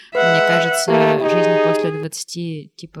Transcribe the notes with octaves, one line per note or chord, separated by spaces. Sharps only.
G#3 B4 E5 F#5
A3 A#3 G4
D#4 G#4